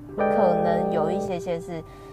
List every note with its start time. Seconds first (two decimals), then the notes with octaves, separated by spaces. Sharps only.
0.17 G#3 A4 B4 D5 D#5 G5